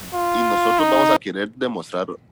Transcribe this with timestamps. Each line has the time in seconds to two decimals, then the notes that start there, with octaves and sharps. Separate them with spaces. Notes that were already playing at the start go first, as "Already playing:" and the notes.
0.14 F4
0.79 D#4